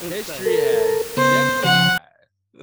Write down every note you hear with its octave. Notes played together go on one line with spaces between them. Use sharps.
A4 A#4
C#3 B3 C5
C#3 F3 F#5